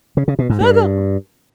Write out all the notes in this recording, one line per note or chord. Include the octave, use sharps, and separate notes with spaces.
C#3
C#3
B2
G#2
G2